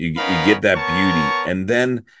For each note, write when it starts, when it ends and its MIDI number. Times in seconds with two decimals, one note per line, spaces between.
0.17 0.55 59
0.17 0.55 61
0.17 0.55 63
0.17 0.55 70
0.17 0.55 77
0.17 0.55 83
0.75 1.44 59
0.75 1.44 70
0.75 1.44 73
0.75 1.44 81
0.75 1.44 85